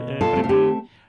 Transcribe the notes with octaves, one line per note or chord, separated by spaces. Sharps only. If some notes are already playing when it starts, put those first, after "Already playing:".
Already playing: B2
F4 A4
A3 C4
F4
G4